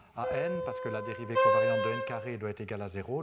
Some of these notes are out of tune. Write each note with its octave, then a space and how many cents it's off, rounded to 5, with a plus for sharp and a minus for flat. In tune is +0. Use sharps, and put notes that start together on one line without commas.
C5 -40
C5 +30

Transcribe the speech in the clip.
à n parce que la dérivée covariante de n carré doit être égale à 0.